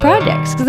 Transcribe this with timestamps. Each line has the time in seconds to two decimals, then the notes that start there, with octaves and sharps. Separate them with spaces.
0.01 A2
0.07 B2
0.14 G3
0.20 D#3